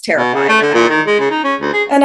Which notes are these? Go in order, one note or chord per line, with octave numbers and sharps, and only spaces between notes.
B2
C#3
A3
D3
A#2
D#3
G#3
C#3
D#4
C#4
D2
G#4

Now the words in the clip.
terrified and and